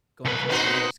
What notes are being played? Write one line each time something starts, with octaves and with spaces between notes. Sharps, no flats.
C2 B4
C4 D#4 F#4 B4 C5